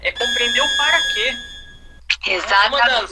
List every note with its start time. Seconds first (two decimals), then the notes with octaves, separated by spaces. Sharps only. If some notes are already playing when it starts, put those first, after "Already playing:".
0.17 G#6 A6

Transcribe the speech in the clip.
É compreender o para quê. Exatamente.